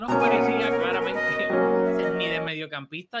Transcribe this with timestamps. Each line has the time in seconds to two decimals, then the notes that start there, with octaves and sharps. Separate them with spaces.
0.08 B2 A#3 C#4 A#5
0.20 G#5
0.27 E5
0.32 F#5
0.44 F#5
0.61 C#5
0.71 A#4
0.79 B4
0.91 A#4
1.02 B4
1.15 D#5
1.50 F#3 A#3 C#4
1.85 E5
2.03 D#5
2.21 D#5